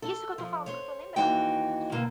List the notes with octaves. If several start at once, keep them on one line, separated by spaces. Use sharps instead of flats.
A4
F3
C5 C#5
D#2 E3 D#4 F#4 G5
B2 D3 A#3